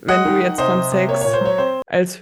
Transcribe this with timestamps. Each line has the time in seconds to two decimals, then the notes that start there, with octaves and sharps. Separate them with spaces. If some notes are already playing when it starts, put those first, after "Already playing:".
0.08 G#3 D#5 F#5
0.25 D#3
0.42 D#3
0.58 C3 C5 D#5
0.75 C3
0.92 C3
1.08 A#3 C#5
1.21 A#2 C#5
1.33 C5
1.41 F#3 C#5
1.58 C4 C5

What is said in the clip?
wenn du jetzt von Sex als